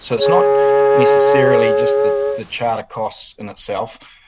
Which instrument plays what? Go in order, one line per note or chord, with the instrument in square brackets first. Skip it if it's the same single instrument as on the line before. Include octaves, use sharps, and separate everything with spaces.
[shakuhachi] G#4 [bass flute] C#5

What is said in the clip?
So it's not necessarily just the, the charter costs in itself.